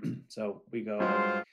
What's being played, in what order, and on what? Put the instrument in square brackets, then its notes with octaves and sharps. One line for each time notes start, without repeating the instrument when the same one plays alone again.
[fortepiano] G2 F#3 G#3 [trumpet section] F4 C5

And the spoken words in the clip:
so we go and